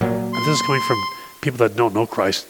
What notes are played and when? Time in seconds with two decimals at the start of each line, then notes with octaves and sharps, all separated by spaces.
0.01 A#2 F#3
0.33 C6